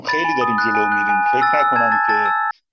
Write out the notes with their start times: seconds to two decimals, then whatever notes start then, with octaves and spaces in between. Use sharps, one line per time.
0.08 B5 A6
0.25 G#5
0.41 D#6
0.58 F#6
0.75 G#5
0.92 F#6
1.09 G#5
1.26 G#5
1.42 E6 A6
1.59 E6
1.76 A5 G#6
1.92 A5 A6
2.09 A5 A6
2.25 E6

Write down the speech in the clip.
خیلی داریم جلو میریم. فکر نکنم که